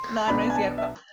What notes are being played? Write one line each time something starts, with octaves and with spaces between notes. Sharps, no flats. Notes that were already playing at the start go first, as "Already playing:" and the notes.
Already playing: C6
B1 B2 B3 D4 B5
G#5
A5
E5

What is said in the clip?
No, no es cierto,